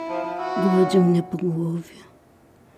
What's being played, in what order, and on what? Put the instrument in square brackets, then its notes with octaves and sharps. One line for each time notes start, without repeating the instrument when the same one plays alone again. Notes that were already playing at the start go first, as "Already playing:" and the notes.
Already playing: [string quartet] E4
[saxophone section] F3
F3
[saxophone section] E4 [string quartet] F#4
[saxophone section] E4
C#4
A#2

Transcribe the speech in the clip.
gładzi mnie po głowie.